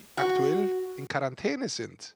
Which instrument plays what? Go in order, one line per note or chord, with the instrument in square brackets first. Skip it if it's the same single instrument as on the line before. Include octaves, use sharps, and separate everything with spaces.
[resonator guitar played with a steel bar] F#4